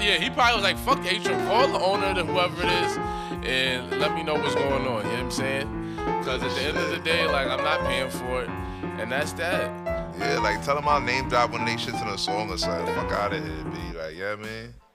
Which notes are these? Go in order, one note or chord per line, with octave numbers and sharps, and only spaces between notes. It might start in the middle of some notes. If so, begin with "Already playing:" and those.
Already playing: F3 F4
E2
A#2
F3
A#2 G4
F#4
F4
F#4
G#4
F3 G4
G2 G#4
D#3 A4
A2 A4
G#4
G4
F3 G#4
F3
F2
G4
F3 G#4
G2 A#4
B4
A#4
A#2 B4
F3 B4
A2
E3
G#4
F3 A4
F#2 B4
F3 C5
F2 C5
C#5
C5
F3 D5
C#5
C5
F2
C#5
F3
F#2
F3
F#2
F3 D#5
E2 E5
E3 F5
A#5
A5
E2
A5
G2 A#5
A#5
D#3
A#5
A#2 A5
F3 G5
E3 F#5
F2 E5
A4
A#4
F#2 B4
D#3
F3